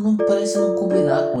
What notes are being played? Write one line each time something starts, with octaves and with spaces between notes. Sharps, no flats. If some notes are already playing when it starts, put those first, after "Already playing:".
F4 A4 D5
F4 A4 D5
D4 F4 A4 D5
E5